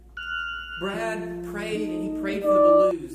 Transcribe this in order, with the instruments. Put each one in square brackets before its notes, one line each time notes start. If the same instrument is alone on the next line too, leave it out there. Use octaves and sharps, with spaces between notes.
[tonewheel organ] F6 F#6
F3
A3 D#4
[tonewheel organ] D#4 [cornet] D5